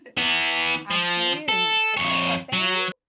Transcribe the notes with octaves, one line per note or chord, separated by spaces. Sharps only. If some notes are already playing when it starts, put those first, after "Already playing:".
E3 B3
F3
A4
F2 C#5
F#3